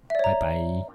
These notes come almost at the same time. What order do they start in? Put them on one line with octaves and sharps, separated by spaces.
E5 D5 C#5 A#5